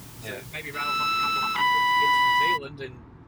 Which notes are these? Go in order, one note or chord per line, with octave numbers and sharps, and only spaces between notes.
E6
B5